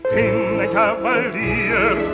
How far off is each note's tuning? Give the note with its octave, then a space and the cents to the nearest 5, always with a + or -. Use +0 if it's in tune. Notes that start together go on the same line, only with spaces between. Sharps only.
C5 -15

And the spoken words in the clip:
bin ein Kavalier